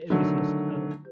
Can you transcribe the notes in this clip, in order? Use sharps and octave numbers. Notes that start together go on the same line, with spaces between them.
D3 D#3 F#3 A3